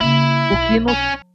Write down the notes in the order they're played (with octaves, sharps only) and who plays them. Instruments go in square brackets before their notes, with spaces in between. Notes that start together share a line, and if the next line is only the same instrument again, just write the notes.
[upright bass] C#3 A#3 [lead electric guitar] E4
[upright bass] B1
[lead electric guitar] C#4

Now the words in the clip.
O que nos